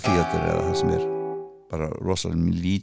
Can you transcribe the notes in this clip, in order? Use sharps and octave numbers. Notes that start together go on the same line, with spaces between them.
E3 B3 C#4 G4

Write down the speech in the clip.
theater eða það sem er bara rosalega